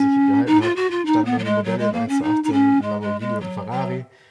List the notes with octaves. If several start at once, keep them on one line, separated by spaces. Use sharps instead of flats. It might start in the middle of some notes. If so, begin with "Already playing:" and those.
Already playing: C#4
D#4
F4
F#4
F4
D#4
B3
F#3
G#3
F#3
G#3
A#3
C#4
D#4
D#4
C#4
G#3
G#3
G#3
F#3
F#3